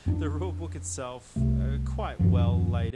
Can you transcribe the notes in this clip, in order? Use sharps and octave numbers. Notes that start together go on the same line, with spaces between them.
F2 C#4 D4
C2 C3 A3
D#1 G#1 F#2 F3